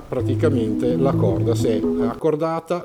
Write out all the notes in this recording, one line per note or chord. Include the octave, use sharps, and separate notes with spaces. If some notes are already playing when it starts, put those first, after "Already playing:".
G#2 E4
B3 E4
B3 D#4
E3 E4
A2 E4
F#4
E4
A2
B3 E4
B3 G#4